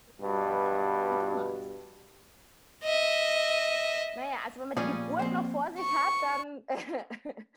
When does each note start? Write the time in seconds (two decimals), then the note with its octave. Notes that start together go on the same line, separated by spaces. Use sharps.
0.21 G2 B2
2.84 D#5 E5
4.77 A#2 F3 G3 B3 C#4 G#4
5.19 F3 A#3 C4 C5 C6
5.79 C#6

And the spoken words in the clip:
Junge Mutter, wie du magst. Naja, also wenn man die Geburt noch vor sich hat, dann